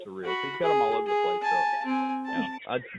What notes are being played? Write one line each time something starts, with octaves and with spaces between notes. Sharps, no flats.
F#4 B5
G#4
G#4
G#5 A5
C4 G#5
A5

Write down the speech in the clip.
to reels. He's got them all over the place. So, yeah, I,